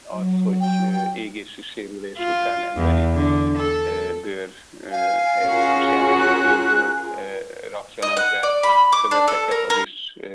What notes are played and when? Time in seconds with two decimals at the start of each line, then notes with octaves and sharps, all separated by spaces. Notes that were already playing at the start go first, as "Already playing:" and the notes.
0.11 F#3
0.61 G5
2.18 F4
2.77 E2
3.15 D3
3.58 A4
4.91 F5 G#5
5.44 C#4 F4 F#4 G#4 A#4
6.19 F#6
8.02 D#5
8.17 F#5
8.43 D5
8.63 B5
8.92 D6
9.11 D4
9.28 A4
9.51 A#4
9.70 A#4